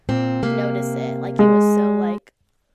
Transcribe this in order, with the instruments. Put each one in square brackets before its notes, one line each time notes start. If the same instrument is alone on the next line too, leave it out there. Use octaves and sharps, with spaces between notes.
[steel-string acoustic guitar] A#2 C4
C3 A#3
[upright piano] G#3